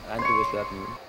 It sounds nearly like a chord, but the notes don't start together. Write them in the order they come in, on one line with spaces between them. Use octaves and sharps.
C6 C#5 C#6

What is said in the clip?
endurvislu efnum